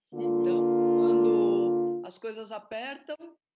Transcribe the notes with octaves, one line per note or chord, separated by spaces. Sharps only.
D3 A#3 F4